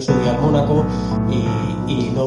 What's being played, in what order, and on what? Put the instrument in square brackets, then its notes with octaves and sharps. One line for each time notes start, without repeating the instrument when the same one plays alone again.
[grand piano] B1 B3
B1
A2
E3
B1
A3
A2
F3
B1
B1
B2
A3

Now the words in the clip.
su día el Mónaco, y, no